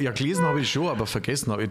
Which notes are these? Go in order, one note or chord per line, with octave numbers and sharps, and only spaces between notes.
B4